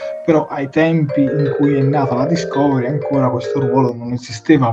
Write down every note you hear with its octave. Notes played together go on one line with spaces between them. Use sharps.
C#5 D#5
C5 D5
G#4 A#4
A#4
G4 A4
G#4 A#4
A4 B4
A4 B4
D5 E5
D#5
C5 D5
G4 A4
G4 A4
A4 B4
A4 B4
C5 D5
C5 D5
G#4 A#4
F#4 G#4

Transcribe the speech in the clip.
però ai tempi in cui è nata la Discovery ancora questo ruolo non esisteva a